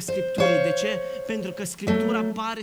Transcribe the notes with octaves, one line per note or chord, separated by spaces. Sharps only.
C5
C5 C#5 F5
F#3 A3